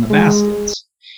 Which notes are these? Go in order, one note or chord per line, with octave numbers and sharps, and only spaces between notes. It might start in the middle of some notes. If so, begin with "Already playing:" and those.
G#3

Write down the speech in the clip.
the baskets.